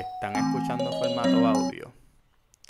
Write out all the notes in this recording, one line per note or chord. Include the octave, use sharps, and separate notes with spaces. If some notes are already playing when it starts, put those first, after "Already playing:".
Already playing: F#5
E3 A3 C4 G#5
C#5
D#5
C#5
F#3 C4 C#5
G#5